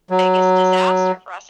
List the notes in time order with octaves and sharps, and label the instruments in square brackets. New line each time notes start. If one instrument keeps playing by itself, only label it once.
[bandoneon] F#3